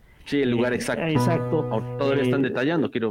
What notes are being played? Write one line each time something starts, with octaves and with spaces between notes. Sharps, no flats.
B2 B3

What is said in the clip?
Sí, el lugar eh, exacto. exacto. Todavía están eh, detallando, quiero.